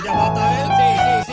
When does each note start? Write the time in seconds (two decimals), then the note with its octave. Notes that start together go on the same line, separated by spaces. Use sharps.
0.08 A5
0.13 A1 A2 E3 G#5
0.41 G#5
0.70 G5
0.98 F#5